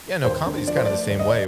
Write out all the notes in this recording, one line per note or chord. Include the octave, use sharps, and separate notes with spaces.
D#2 C5
D3
F3 D5
C5
D5
A3
D#2 D5
D#5
D5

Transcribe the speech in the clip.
Yeah, no, comedy's kind of the same way.